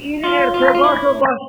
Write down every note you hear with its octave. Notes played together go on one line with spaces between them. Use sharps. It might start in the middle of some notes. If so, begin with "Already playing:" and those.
F4
F4
F4
E4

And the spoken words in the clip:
این ارتباط رو باش